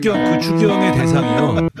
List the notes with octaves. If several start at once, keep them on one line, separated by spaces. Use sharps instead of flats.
B3 D#4
E3
B3 D#4
E3
B3 D#4
E3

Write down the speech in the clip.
개인가요? 그 추경의 대상이요.